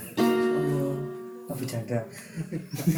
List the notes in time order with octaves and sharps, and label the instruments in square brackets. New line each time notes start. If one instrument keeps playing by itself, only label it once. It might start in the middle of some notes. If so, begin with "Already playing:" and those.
[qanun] A#3 F#4 A#5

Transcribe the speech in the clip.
Allah tapi janda.